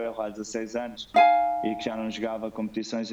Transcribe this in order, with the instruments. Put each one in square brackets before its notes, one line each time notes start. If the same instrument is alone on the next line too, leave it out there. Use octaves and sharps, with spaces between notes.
[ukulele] D#4 F5 G#5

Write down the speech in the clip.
erro, há 16 anos e que já não jogava competições